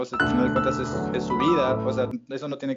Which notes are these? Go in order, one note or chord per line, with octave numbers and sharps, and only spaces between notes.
E6
E1 D2 D3 A3 F#6
E6
E2 D3 F#3 A3
B5
D6
E6
D6
A1 A2 A3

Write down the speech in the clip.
O sea, al final de cuentas es, es, su vida, o sea, eso no tiene